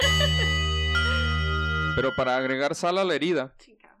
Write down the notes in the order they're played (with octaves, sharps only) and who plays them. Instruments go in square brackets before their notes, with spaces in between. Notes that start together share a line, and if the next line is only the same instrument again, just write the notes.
[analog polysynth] D#2 D#6 [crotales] B6 F#7
[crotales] F6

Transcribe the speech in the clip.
Pero para agregar sal a la herida.